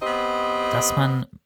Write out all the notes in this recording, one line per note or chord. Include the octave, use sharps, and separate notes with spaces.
B3 C4 G4 D#5